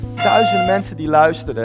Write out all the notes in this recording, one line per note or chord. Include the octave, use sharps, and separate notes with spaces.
F5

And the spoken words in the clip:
duizenden mensen die luisterden.